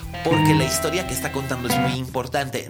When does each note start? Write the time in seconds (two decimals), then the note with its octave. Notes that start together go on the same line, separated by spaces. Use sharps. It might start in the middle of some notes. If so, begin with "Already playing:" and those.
0.14 C5 F5
0.31 C2 G2 D#3 A#5
0.60 C4 E5
1.70 C#3 F#3 B3 F5